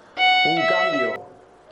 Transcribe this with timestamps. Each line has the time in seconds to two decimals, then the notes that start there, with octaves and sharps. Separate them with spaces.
0.18 F#5
0.59 E5